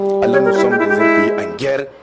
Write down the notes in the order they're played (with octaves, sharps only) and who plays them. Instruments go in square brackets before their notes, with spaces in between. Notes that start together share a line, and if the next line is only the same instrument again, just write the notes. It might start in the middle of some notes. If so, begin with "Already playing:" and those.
Already playing: [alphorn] G3
[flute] C#5
A#4
G4
E4
[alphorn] G#3 [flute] G4
[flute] E4
G4
E4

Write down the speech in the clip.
Alors nous sommes dans un pays en guerre